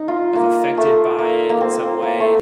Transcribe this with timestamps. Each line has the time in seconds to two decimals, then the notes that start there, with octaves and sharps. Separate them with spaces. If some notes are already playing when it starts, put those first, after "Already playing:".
Already playing: D#4
0.08 F4
0.36 A#3
0.78 A3
1.19 A#3
1.49 A#3
1.61 C4
2.02 A#3
2.20 A3